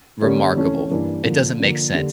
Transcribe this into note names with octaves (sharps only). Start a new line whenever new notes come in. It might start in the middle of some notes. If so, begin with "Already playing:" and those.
D3 G3 A#3 C#4
F2 E3 A3 C#4
G2 E3 A#3 D4
D3 F3 A#3
D3 F3 A#3
D3 G3 A#3